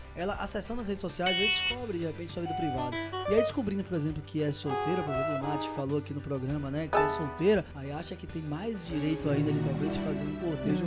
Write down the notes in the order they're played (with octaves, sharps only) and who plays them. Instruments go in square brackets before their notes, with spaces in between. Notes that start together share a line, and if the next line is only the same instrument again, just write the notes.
[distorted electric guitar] F#4
[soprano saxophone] F#5
D4
E4
F#4
D5
D#5
[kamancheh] F#4 G#4
E5
D#4 G#4
[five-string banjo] B3 E5 A5 [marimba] G#4 D#5 G#5
[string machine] C#4 D4 G#4 C#5
A#2 D#3 F#4
G3 D4 E4 F#4
E5
C3 D5 F#6